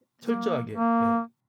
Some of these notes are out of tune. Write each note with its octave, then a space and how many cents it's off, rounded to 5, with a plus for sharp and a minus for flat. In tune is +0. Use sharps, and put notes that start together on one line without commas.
A#3 +5
A#3 -15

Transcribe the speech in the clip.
철저하게 예,